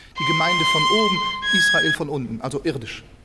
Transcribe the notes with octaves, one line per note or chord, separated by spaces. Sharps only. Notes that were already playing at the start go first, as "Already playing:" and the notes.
C6
G#6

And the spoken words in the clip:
Die Gemeinde von oben, Israel von unten, also irdisch.